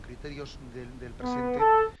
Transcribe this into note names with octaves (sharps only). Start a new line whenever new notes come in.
B3
A4